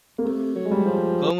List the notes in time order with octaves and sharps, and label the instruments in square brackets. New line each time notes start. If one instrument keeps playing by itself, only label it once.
[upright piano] A#3
[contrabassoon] C3 [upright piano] A3
[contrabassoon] F#3
[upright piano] G#3
G3
[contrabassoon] F3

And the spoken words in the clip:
Kaum